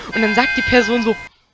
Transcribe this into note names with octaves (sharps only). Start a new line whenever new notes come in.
F5 G#5 B5 G6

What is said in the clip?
Und dann sagt die Person so,